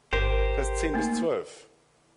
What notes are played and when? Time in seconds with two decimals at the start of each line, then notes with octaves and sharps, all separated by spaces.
0.13 G#1 G4 A#4 C5
0.94 A3 A#3 D#4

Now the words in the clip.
Vers 10 bis 12.